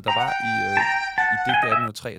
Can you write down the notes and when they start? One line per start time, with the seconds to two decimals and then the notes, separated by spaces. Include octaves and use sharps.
0.08 G5 A#5
0.18 F#5
0.26 G5
0.77 A5
0.80 A#5
1.17 F#5 A5
1.35 F#5
1.49 G5
1.54 G#5
1.63 D#5
1.72 E5